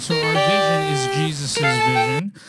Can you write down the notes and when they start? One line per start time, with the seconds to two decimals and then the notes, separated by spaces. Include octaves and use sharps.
0.11 A#4
0.23 A4
0.35 G4 D5
1.57 A#4
1.64 A4 F5
1.80 A5
1.96 G5